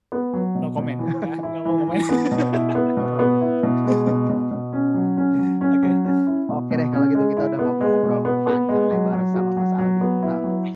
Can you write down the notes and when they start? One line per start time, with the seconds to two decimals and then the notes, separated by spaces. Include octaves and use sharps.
0.12 B3
0.33 F#3
0.55 B2
0.77 B2
0.99 E3
1.21 E3
1.43 E4
1.65 E3
1.88 E3
2.09 B3
2.31 B2
2.53 E4
2.75 B3
2.97 B2
3.19 B3
3.41 E4
3.63 B2
3.85 G#3
4.07 B2
4.29 B2
4.51 B2
4.73 C#4
4.94 F#3
5.17 C#4
5.39 F#3
5.61 C#4
5.83 F#3
6.05 C#4
6.27 E4
6.49 B2
6.71 B2
6.93 C#4
7.15 G#3
7.37 E4
7.59 B3
7.81 G#3
8.03 B2
8.25 B3
8.47 B3
8.69 G#3
8.91 F#3
9.13 F#3
9.34 F#4
9.57 F#3
9.78 F#3
10.01 B3
10.23 E4
10.44 F#3